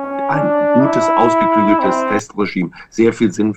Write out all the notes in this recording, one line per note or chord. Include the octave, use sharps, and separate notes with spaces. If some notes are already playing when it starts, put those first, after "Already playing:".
Already playing: C#4
D4
E4
C4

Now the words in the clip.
ein gutes, ausgeklügeltes Testregime sehr viel Sinn.